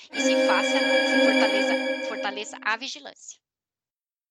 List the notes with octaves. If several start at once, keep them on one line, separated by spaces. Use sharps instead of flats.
C4 C#4 D#4 G#6 D7